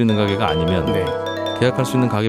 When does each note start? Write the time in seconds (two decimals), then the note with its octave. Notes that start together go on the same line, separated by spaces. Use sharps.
0.08 G2 E3 A#3 E4 C#5
0.28 B4
0.48 A#4
0.68 B4
0.87 A#4
1.07 B4
1.26 C#5
1.37 D#5
1.46 C#5
1.66 G#2 G3 C#4 E4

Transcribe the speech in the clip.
있는 가게가 아니면 네. 계약할 수 있는 가게